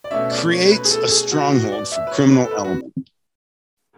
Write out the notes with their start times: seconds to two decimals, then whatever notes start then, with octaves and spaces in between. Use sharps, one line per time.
0.04 D5
0.11 B2 A3 C#4 E5
0.31 D5
0.51 C#5
0.71 B4
0.85 G#4
0.91 A4
1.05 A4
1.11 G#4
1.31 F#4
1.51 F#4
1.72 D5
1.92 E5
2.07 B4
2.12 C#5
2.31 B4
2.44 A4
2.51 B4
2.64 F#4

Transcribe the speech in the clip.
creates a stronghold for criminal element